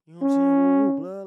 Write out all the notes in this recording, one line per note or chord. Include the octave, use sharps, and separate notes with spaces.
C#4